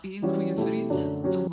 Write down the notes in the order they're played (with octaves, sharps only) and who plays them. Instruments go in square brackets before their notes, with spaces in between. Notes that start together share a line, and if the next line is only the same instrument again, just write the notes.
[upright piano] E3 G3 C#4 F#4
B2 A3 E4 G4
F#2 D3 F#3 A3 D4
F#3 C#4 G4